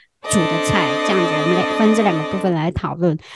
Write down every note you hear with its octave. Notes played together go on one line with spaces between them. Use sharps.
C4 D4 A4 C5 D5 D#5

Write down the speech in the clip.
煮的菜这样子，我们两分这两个部分来讨论。